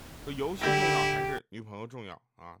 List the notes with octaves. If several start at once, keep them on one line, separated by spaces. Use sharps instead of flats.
D3 E4 G4 G6 A#6